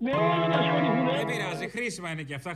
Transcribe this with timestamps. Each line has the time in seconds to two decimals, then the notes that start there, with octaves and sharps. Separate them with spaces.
0.13 D3 E3 G#4 C6
0.53 C#4 F5 C6